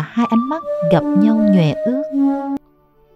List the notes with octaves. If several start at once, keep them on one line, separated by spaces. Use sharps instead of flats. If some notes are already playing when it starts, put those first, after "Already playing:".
D6
D5
D4
D#5
C#4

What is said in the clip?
hai ánh mắt gặp nhau nhòe ướt.